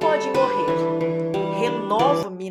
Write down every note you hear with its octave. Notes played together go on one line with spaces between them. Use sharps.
G3 A4
D4 B4
E3
E3
G3
D4
E3 D5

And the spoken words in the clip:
pode morrer Renovo-me